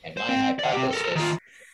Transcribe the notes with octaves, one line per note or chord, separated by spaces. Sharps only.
C5
C4
D5 F#5
C4 G4
A4 A#4
D#3 F4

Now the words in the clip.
and my hypothesis